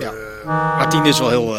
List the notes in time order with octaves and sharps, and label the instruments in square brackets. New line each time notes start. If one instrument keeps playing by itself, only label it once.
[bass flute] D#3 [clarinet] E3 [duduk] D#4